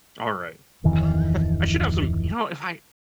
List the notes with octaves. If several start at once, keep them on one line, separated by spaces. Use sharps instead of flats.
D1 F2 D#3 E3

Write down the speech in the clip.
All right. I should have some. You know, if I